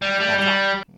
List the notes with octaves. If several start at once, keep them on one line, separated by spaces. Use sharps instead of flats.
G3
G3
G3